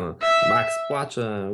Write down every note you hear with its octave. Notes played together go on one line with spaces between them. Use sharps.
E5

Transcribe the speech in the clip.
No. Max płacze.